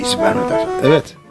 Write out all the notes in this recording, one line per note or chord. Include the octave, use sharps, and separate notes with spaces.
B3
E4 A4
B3
E4 A4
F#4
A#4 D5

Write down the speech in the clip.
İzin vermediler. Evet.